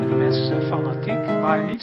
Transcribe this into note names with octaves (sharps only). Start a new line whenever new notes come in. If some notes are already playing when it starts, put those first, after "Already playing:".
Already playing: A2 C3
C3
C3
D#3
D#3
D#3
D#3 E5
G#3 E5
G#3 D#5